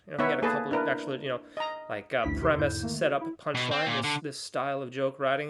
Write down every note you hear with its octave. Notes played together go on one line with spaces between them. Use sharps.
B3 D#4 B4 C#5 E5
A#3 G#4 A4 B4 A5
D4 E4 A#4 B4
D#5 A#5
A1 D2 G2 E4 B6
E2 C3 A#4 C6
E2 G#2 D3 E4 G6
D#3 A3 A#3
F#4
E4
B2
C4
A#2
D3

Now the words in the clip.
You know, he had a couple actually. You know, like uh, premise, setup, punchline. This this style of joke writing.